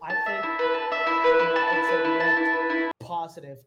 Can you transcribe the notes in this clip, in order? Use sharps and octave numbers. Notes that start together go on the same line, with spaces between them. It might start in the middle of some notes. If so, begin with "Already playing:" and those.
A5
E5
E4
B4
A5
E5
E4
B4
E4
A5
E4
B4
E4
A5
E4
B4
E4